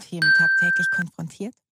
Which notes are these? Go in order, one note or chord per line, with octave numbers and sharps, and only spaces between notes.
G6